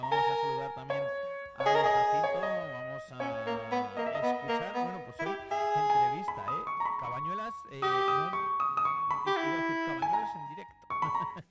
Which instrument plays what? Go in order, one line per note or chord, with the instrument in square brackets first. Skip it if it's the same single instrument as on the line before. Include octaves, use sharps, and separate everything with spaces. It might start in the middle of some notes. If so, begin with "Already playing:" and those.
[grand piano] A#5
[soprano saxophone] A#4 [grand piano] G#5
[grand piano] C#5
C#5
[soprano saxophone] G#4 [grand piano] D#5
[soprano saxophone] A#4
[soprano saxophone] G#4 [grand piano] D#5
[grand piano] C#5
D#5
[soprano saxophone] C#4 [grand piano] C#5
[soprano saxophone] A#3
B3
[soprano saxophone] A#3 [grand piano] D#5
[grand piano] E5
D#5
[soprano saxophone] B3
A#3
B3
E4
G4
[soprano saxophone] G#4 [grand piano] E5
[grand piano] G#5
B5
D#6
C#6
A#5
B5
C#6
[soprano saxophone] G4 [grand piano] D#6
[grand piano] D#6
C#6
D#6
D#6
C#6
B5
[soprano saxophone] G4
E4
[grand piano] G#5
A#5
C#6
B5
A#5